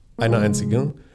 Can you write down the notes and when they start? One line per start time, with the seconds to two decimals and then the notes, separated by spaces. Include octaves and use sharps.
0.19 A#3
0.28 C#2 C3 F3 G#3